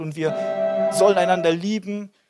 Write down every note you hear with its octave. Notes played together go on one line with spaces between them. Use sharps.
G3 E5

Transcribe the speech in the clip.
Und wir sollen einander lieben,